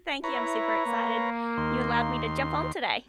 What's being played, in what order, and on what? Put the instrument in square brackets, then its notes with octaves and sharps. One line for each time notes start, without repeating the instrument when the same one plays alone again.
[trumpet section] E4 [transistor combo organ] B4 C#5 A#5
[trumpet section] A#3
[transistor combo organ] D#2 C6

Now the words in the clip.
Thank you. I'm super excited. You allowed me to jump on today.